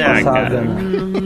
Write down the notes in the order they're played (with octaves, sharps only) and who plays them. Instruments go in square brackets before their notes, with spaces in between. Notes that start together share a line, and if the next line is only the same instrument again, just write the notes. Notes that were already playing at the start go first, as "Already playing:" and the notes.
[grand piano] D2 D3 F#3 A#3 D4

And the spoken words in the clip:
Ah, Passada, né?